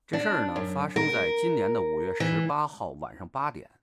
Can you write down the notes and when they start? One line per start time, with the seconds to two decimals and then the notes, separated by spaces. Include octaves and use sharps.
0.13 D4
0.56 F#2
0.96 A#4
2.20 E3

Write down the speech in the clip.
这事儿呢，发生在今年的五月十八号晚上八点。